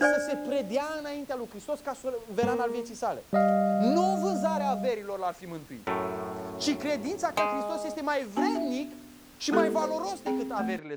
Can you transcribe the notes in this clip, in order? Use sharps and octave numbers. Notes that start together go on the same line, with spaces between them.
D4 C5 D5 G#5
A#3
G3 D#5 F5
F#2 A2 A3
G#3
B3 D4 F#4 G#5
E5
G#3 B3 E4 G4 A4
C5
C4 G#4 G5
A3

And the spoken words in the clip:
să se predea înaintea lui Hristos ca suveran al vieții sale. Nu vânzarea averilor l-ar fi mântuit, ci credința că Hristos este mai vrednic și mai valoros decât averile